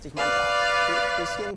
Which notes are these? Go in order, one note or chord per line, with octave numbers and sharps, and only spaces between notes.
B4 D5 F5